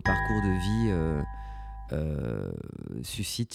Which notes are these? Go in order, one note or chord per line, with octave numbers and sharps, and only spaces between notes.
G#1 G5 B5 G#6 A#6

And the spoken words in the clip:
parcours de vie suscitent